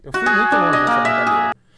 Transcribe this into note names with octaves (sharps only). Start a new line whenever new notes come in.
F#4
G#4
D4
D#5
A#3
E5
G#4